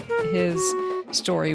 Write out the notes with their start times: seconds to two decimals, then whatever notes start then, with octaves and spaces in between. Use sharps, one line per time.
0.09 A#4
0.21 A4
0.54 F#4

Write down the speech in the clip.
his story